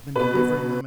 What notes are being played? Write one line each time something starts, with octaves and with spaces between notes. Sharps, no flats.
B2 B4
F#3